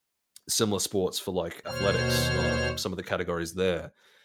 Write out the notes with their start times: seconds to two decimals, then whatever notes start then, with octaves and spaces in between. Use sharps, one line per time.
1.66 D#2 B2 C5 C#5 F6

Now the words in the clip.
similar sports for like athletics or some of the categories there.